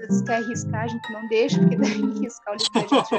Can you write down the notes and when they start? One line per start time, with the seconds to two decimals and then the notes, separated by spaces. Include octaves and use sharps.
0.09 C3 G3 A#3
0.27 G#6
0.54 G#2 C3 D#3
0.88 A5
1.49 D3 E3 F3 G3 E4 G4
1.77 G#3 A3 C#4 A4